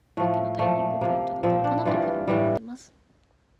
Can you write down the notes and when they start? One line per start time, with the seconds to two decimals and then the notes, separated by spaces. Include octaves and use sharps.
0.17 A2 F3 A3
0.59 A#2 F3 A3
1.01 C3 F3 A#3
1.43 A#2 F3 C4
1.64 D4
1.85 G2 E3 G3 F4
2.27 A2 E3 G3